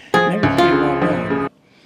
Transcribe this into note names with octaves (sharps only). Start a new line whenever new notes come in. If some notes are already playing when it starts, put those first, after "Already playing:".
F3 G#4
C#2
F4
C#3
F3
C#3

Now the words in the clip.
and they were pretty well known.